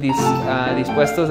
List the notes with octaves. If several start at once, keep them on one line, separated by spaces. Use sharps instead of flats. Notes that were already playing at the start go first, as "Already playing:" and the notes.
A#5
C3 F3 A3
A5
A#2
F3 A#3 D4
A2 G5
F5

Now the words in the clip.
dis- ah, dispuestos